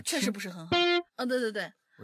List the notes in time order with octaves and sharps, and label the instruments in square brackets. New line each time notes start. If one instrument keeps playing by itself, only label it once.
[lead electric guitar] F4